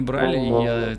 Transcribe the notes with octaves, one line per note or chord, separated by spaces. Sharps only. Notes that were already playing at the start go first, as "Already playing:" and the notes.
C3
A#2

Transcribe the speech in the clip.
брали, я